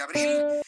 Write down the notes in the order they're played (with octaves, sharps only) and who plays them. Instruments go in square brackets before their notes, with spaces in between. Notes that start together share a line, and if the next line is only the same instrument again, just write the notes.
[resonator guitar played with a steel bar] D4